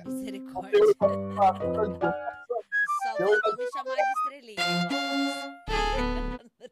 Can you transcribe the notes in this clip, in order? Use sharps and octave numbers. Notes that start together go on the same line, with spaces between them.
C4
G2 D5 C#6
F2 B4 D#5
D5 F#5 G#5 F6
G#6
D6
G5
D5
F#6
E6
B4
C#6
C5
G5
D#6
F3 F5
C#4 F5
D1 G#4 A4
B3